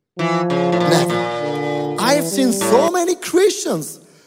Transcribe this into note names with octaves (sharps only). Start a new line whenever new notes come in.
E3 F3
C#3
A2
A#2
A#2
D3
E3
G3
A2